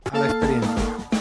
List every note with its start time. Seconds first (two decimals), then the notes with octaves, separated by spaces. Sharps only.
0.14 A#3 A4 F5 A5